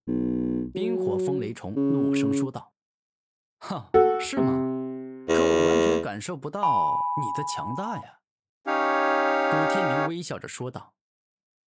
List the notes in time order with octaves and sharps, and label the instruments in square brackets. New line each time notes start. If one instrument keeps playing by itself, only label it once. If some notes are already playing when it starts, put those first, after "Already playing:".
[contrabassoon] B1
F#3
C#3
[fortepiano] F#4 A4
C3
[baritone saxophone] E2
[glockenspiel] G#5 B5
[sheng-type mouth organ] C#4 D#4 G4 C#5 F5